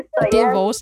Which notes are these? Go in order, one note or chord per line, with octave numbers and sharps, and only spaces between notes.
D#5
C5
A4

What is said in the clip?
Så og det er ja, vores